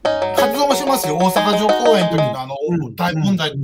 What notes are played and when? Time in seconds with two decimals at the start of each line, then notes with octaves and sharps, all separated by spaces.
0.05 C#4 D#4
0.22 F#3
0.38 C#4 G#4 C#5
0.54 C#4
0.71 F#3
0.87 F#3
1.04 F#3
1.20 F#3
1.36 G#3 D#4 G#4
1.53 G#3
1.69 D#4 F#4
1.85 D#4
2.01 G#3
2.18 G#3